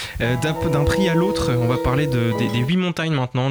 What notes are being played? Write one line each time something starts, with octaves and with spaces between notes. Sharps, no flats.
E3
B4 C#5 A#5
A#4
D2 G#3 B5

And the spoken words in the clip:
Euh, D'un d'un prix à l'autre, on va parler de, des, des Huit Montagnes maintenant,